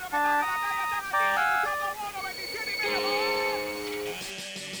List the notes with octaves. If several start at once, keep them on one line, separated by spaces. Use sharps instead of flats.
D4 A5
A#5 D#6
D5 G5 A#5 D6
F5 F#5 G#5 E6
D5
C#7
G#4 C5